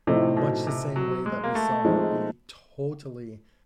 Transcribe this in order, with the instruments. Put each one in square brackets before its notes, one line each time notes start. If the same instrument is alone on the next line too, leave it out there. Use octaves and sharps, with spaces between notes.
[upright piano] A2 F3 A3 C4 D#4 [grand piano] C3
[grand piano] B2
C3
F#3
G#3
A#3
A3
[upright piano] F3 G#3 C4 D#4